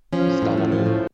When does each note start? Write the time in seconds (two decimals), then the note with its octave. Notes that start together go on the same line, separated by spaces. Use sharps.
0.13 F3 C#4
0.27 A2
0.42 A2
0.57 A3
0.72 F3
0.86 A2